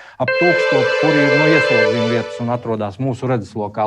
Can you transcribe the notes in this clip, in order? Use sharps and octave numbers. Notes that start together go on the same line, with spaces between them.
A4 B4 C5 D5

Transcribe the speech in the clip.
ap tūkstoti, kuri ir no ieslodzījuma vietas un atrodas mūsu redzeslokā.